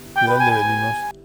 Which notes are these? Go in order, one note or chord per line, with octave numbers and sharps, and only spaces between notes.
G5
B4
G#5
G#5